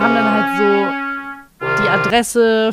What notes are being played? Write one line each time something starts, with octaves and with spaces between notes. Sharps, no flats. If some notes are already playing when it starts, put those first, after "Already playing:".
Already playing: C#2 C3 F3 C#4
C2 C3 D#3 F4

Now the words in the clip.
haben dann halt so die Adresse